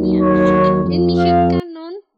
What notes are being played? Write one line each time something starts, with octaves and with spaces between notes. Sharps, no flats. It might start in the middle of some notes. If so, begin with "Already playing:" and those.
Already playing: D#2 D#3 F#3
C#5
F2 F3
F5